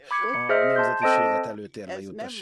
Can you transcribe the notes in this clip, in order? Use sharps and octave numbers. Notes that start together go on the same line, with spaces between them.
B5 D6 G#6 C#7
C#7
G#4 C5 D#5 E5 F6
A5 C6 G6
C4 A4 C5 D#5 A5 D7